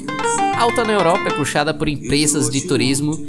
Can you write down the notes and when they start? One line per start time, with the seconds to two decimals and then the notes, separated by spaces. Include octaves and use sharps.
0.08 C5
0.19 A4
0.23 A#4
0.38 G4
0.53 F4
0.69 F4
0.84 F4
0.99 E4
1.15 F4
1.30 A4